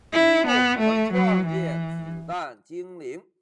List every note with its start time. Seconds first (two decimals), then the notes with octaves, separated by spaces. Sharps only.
0.14 E4
0.47 B3
0.79 A3
1.13 F#3
1.46 E3